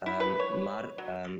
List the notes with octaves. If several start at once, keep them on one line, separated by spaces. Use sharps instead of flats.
E4
B4
C#5
F#3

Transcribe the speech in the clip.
maar